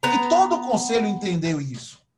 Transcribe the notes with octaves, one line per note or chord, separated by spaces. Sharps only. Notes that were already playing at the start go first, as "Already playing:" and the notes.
B3 A#5